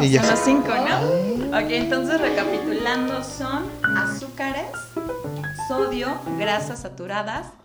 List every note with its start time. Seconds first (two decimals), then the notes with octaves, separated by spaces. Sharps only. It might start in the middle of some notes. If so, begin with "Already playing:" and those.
0.23 E4 F4 G#4 B4 D#5 F5
2.19 F#4 G#4 D5
2.76 A#4 D#5
3.27 D4
3.84 A#2 C#3 G#3 F#6
4.74 F6
4.96 E4
5.09 B4
5.24 D3
5.44 G#6
5.59 A5
5.78 G#4
6.07 A#6
6.26 E3
6.43 A4
6.58 D3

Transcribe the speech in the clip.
Y ya son los cinco, ¿no? Ok, entonces recapitulando son azúcares, sodio, grasas saturadas,